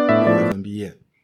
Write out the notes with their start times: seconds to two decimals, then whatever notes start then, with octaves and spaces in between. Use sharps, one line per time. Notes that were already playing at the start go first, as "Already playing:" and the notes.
Already playing: B3 D4 D5
0.09 A2 E5
0.26 F3 D5